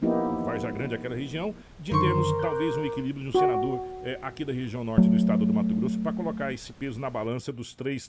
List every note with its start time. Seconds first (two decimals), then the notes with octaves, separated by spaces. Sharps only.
0.02 F3 A#3 B3 D#4 E4 G4
1.91 F#2 D3 D#3 A#4 C5 C6 C#6
2.39 D6 F#6 G6
3.35 F#4
4.98 F#3 A3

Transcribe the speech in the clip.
Varja Grande, aquela região, de termos talvez um equilíbrio de um senador é, aqui da região norte do estado do Mato Grosso para colocar esse peso na balança dos três,